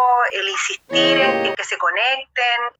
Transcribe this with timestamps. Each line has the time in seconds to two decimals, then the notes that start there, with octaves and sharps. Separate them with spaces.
0.90 E2 C#3 C#5 D#5
1.22 C#2 A2 A#3 G4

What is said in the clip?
el insistir en, que se conecten.